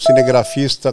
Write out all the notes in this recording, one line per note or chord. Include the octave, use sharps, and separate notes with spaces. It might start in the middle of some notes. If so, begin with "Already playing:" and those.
E5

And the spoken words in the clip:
cinegrafista,